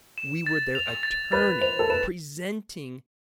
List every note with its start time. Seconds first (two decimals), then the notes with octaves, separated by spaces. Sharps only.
0.18 E7
0.46 A6
0.75 F7
1.03 A6
1.32 B4 A6
1.61 C5 F7
1.79 A4
1.90 B4 E7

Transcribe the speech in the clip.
we were their attorney presenting